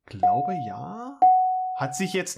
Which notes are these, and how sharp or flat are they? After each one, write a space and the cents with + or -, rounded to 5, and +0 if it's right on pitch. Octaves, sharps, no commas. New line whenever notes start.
F#5 -45
F#5 +5